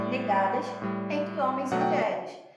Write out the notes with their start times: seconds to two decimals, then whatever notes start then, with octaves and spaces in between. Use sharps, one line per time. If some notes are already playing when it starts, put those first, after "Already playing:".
Already playing: A2 G3 D5
0.82 A2 G3
1.71 B2 F#3 A3 F#5
1.81 G5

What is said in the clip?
negadas entre homens e mulheres.